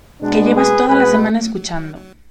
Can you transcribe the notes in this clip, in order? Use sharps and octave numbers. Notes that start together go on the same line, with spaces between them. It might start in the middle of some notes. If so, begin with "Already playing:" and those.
B2 G#3 B3 D4
G#4 B4
B2 G#3 B3 G#4 B4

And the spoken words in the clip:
que llevas toda la semana escuchando